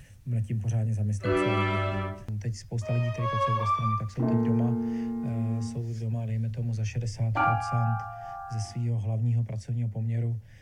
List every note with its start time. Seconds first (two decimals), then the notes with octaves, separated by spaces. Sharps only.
1.24 G3 D4 F#4 B4 D5 E5
2.83 D#5
3.22 C#5
3.62 D6
4.20 A#2 A3
7.35 F5 G5 G#5 D6 F6 D7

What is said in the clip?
nad tím pořádně zamyslet, co a jak dělat, dělat. Teď spousta lidí, kteří pracují v gastronomii, tak jsou teď doma, uh, jsou doma, dejme tomu, za 60% ze svého hlavního pracovního poměru,